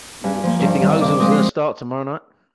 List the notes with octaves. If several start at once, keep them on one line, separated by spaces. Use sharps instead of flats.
G2 G#5
F3 A#3
G2
D#3 G3 C4
A#2 D6
F3 G#3 C4 D#6
C6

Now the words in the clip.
Really excited. Do you think Ozil's going to start tomorrow night?